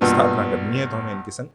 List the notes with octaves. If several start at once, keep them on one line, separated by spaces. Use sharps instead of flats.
B1 G2 A#2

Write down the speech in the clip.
स्थापना करनी है तो हमें इनके संग